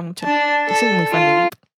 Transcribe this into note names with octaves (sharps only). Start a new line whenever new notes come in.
D4 A5
A4
F4